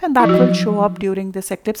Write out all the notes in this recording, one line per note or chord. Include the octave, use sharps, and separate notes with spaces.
F3 F#3 E4 F#4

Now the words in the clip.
And that will show up during this eclipse.